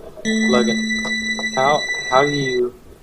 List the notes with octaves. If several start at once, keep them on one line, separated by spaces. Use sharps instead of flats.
A3 B6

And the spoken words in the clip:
Logan. How how do you